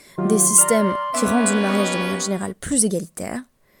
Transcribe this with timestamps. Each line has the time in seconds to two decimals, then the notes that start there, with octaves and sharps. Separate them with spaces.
0.18 D#3 F#3 F4 G4 C6
0.58 D5 A#5 F6
1.14 A#3 B3 C#4 B4 E5 D6
1.69 B3 G4 D#5 C#6